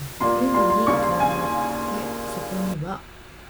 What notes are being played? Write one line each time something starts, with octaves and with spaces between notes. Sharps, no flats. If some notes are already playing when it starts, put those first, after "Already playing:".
A#2 G3 A#3 C6
A#2 G3 A#3 C6
C6
D#2 C#3 G3 A#3 C#6
C6
C#3 G#5